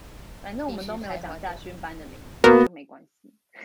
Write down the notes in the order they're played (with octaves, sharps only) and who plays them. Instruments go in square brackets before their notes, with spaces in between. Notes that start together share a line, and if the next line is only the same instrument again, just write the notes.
[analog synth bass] A#3 [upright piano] B3 F#4